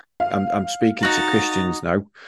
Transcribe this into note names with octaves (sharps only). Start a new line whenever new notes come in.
F5
D#4 F#4 A#5 A6